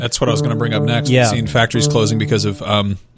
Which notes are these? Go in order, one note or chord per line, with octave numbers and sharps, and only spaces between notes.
D3
D3
D2
D3